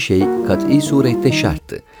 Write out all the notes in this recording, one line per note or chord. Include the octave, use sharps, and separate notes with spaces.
A#3 F#4
F4
G3
E4
D3 D#4
A#3 E4
E4
G3 F4
D#3 D#4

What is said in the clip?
şey kat'i surette şarttı